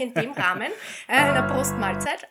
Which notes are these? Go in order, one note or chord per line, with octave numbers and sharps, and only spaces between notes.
G1 C#5 E5 F6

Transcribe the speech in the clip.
in dem Rahmen, äh, in der Brustmahlzeit.